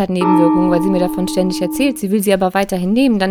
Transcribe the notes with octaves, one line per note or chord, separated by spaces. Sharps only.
D#4 G#4 A5 A#5 D6 E6